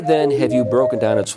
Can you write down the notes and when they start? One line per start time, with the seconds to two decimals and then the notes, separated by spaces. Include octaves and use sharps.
0.04 F5
0.20 G#4
0.37 D#4
0.50 D#5
0.65 C5
0.78 D#5
0.94 C#5
1.06 D5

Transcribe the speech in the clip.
then have you broken down its